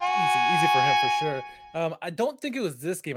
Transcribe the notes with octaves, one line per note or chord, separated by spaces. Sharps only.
F#4 G#5